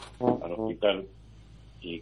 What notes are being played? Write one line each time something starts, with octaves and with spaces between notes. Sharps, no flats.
B2
A2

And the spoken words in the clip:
al hospital y